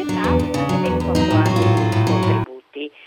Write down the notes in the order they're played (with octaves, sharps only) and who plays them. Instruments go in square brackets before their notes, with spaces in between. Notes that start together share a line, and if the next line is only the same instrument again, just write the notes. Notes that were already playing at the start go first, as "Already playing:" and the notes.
Already playing: [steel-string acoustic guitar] D4
F#3
E2
E2
C#3
F#3
E2
E2
F#3 D#4
A2
F#3
F4
A2
F#3
A2
F#3
A2